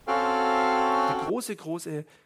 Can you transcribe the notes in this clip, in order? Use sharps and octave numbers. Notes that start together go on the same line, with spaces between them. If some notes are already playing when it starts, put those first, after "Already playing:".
C4 C#4 F#4 A4 F5 G5